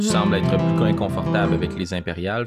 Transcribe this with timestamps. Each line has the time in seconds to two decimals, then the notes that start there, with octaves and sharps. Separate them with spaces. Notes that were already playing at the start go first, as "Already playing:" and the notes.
0.10 E2 F3 G3
0.26 E2
0.43 C3
0.59 E3
0.76 E2
0.93 E2
1.09 C3
1.26 E3
1.42 D#2
1.59 D3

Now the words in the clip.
tu sembles être plus inconfortable avec les impériales.